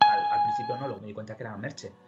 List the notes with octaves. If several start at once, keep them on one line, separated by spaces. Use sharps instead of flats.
G#5